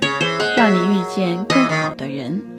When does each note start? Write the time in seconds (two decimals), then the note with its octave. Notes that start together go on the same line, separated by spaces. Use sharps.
0.02 C#3 C#5
0.21 E3 C5
0.39 G#3 F#5
0.57 F#3 E5
1.50 E3 D#5
1.69 D#3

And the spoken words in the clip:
让你遇见更好的人、